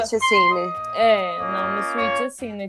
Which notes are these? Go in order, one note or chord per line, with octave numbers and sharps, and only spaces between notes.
C6
D#5
A#3 C#4 F4
C#5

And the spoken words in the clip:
assim, né? É, não no Switch assim, né?